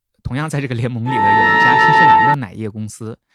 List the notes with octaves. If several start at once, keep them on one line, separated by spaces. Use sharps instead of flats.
A4 A#5